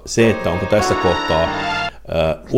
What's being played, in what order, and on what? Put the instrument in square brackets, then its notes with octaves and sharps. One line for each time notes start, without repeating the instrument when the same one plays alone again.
[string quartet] D#4 A#4 C5 [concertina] G4 C#5
[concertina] D4 E4 A4 [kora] F#4 C#5 [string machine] A#5
[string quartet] G2 D#3 G3 [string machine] F5 A5 F6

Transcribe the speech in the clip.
Se, että onko tässä kohtaa uh,